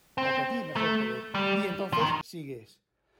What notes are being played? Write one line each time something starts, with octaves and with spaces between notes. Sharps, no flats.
C4
A3
G3
F3
D#3